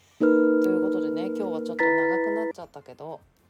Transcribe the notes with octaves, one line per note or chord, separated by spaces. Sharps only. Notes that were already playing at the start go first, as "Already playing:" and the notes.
A#3 D#4 A#4 B4 F6
E4 B4 A#5 A6 B6